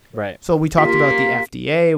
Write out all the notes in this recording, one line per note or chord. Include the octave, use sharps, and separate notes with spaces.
A#3 F4 G4 B6